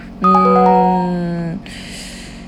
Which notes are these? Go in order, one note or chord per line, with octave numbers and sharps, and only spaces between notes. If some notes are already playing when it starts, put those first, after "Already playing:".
D#6
G#5
B4
F#5
A#5